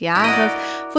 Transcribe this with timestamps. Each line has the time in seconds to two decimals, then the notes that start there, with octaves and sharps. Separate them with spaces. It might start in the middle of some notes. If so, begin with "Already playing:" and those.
0.15 E4
0.19 A#4
0.24 D#5
0.28 F#4
0.33 D5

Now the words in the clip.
Jahres, wo